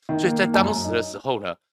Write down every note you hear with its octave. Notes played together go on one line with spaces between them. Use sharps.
D#3
A#3
A#3
F#2
F#2
D#4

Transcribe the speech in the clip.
所以在当时的时候呢，